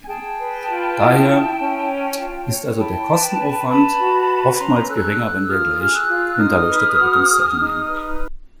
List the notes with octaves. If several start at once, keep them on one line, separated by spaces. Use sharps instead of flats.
G#5
G#4 G5 A5
B4
F4
E4
E4
C#4
C#5
F4
C#5
E4 G5 A5
B4
B4
B4 A5 B5
F#4
B4
C#4 A#5 C6
A4 E6 F#6
A4 E6 F#6
F4 D#6 F6
G#4
E6 F#6
F4
D#4 D#6 F6
B4
F#4
G#4
D#4
B4